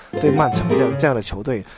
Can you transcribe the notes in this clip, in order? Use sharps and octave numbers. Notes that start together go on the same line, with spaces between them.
F4 A4 C5
C4 F4 G4
F#5
A2 E3 F3 A3
C4 G4 G#4 A#4 D5 E5
C#3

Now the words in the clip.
对曼城这样这样的球队，